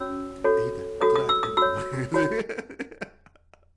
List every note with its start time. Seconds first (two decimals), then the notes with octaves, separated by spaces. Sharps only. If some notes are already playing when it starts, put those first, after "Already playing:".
Already playing: C#4 F#4 C#5 E6
0.44 F#4 A4 C#5
1.01 F#4 A4 C#5 D#6
1.16 D#6
1.29 E6
1.43 D#6
1.57 F#4 C#5 E6
2.14 F#4 C#5